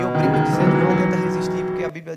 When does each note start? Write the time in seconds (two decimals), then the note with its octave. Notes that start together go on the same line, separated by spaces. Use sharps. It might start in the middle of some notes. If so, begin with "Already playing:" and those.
Already playing: B2
0.15 D#3
0.24 C#3
0.34 D#3
0.53 E3
0.60 F#3
0.67 E3
0.75 F#3
0.81 E3
0.90 F#3